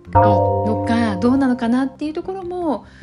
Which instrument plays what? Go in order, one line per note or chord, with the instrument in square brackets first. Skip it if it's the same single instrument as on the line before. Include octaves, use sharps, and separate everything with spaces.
[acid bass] G2 [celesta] C5 F5 A#5
[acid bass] G#2
G2